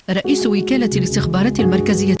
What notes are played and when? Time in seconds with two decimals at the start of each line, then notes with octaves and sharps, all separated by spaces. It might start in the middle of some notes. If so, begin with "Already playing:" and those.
0.24 G#3 F#4 G#4
0.41 G#3
0.59 G#3
0.74 G#3
0.91 C#2
1.08 C#2
1.25 G#3
1.42 G#3
1.59 G2 F#4 G#4
1.76 G3
1.92 G2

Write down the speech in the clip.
رئيس وكالة الاستخبارات المركزية